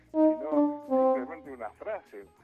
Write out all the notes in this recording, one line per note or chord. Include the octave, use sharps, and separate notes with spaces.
D#4
D4
C4